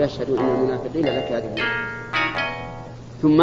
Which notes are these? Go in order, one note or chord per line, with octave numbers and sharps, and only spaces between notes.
D2 A2
D2 F5
A#3 G#4 A4 D#5
D#3 E4 F#4 D5 G#5 A#5
E2 C#4 D#5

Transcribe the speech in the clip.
يشهد إن المنافقين لكاذبون. ثم